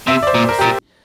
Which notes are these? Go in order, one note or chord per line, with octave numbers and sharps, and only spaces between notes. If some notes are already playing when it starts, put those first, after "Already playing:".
C3 E5
D5
C5
A#2
A#4
A#2 G4